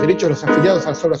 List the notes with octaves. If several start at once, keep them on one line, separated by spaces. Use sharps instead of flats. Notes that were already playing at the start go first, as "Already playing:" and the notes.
Already playing: G#3 D#4 A#4
G#3 B3 D#4 A#4